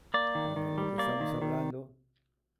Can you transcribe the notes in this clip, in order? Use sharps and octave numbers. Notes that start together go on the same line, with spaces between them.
A#3 D5
D#3
D#3
G3
A#3 D5
D#3
D#3